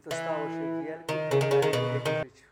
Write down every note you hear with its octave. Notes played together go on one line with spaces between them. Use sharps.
E3
D#3
C#3
D#3
C#3
D#3
B2
D#3